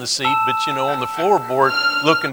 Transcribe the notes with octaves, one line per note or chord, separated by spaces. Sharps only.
A5 E6 E7
F6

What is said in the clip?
the seat, but you know, on the floorboard, looking